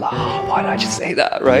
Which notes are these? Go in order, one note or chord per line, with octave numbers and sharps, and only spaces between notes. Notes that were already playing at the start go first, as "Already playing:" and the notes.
G#1 B2
G4 C#5
G3
A2